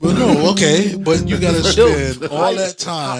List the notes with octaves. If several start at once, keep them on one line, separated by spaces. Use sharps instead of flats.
D2 F#3
G3
C#2 G2 F3
D#2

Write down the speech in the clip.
Well, no, okay, but you got to Dude, spend all that time.